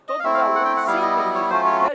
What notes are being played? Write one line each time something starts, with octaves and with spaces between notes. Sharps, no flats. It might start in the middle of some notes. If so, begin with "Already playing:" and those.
D#5
F5
A3 C4 E4 E5
F5
F#5
G5
F#5
G3 B3 E4 F5
D#5
D#5
C#5
F#3 A3 C#4 F4 C5
C#5